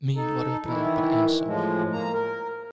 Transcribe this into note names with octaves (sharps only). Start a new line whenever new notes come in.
D#4 A4
D#3 E3 E4
A2 F3 G#3
A#3 A#5
A#4